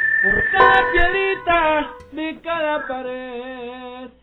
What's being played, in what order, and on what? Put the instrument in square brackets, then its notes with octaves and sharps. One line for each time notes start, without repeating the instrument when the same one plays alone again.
[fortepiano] B4 C6